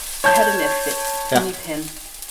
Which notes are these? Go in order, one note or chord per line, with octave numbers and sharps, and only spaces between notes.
C#5 A5 G6